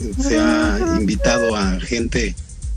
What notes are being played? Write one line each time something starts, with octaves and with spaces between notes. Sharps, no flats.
C4
C#4
D#4
F#4
E4
C#5